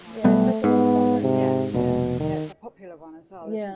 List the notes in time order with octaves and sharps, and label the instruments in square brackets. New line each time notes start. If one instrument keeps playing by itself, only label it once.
[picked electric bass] B1 G3 B3 [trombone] A3
[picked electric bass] G#2 [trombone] B3
[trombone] C3
[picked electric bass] F1 [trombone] B2
[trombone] D#3